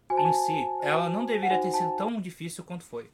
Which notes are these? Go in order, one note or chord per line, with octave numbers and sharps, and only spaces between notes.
F#4 C5 G#5
A5
G#5
F#4 C5
F#5
D#4 F#4 C5 G#5
A5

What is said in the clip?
em si, ela não deveria ter sido tão difícil quanto foi.